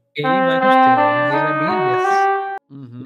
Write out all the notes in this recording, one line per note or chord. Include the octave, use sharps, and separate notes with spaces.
C4
C4
D4
D#4
F#4
G4